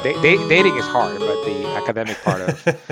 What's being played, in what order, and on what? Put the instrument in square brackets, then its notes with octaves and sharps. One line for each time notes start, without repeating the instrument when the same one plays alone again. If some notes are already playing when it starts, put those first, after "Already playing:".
Already playing: [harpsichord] C#4
E3
G#3
[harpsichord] D4 [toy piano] F#4
[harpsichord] F#4
G#3
[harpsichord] C#4 [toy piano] A4
[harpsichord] C#3
F#3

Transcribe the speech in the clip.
Da- da- dating is hard, but the academic part of,